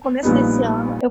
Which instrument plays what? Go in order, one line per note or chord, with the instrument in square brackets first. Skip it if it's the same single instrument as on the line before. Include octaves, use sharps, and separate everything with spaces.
[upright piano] A#1 A#2 G3 B3 D#4